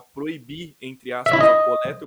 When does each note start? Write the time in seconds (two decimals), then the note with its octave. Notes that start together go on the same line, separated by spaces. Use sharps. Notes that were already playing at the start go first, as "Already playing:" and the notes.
1.26 E5
1.33 E4
1.41 D#5